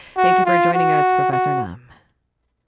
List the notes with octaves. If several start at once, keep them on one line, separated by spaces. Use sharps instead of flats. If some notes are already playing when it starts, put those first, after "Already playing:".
F#4
F4
F#4
F#4